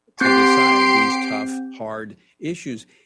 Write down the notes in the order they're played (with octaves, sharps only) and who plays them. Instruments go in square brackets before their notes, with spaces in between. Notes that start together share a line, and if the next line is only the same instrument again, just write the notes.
[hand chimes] C4 G6 [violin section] G4 C7 D7 [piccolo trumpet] C6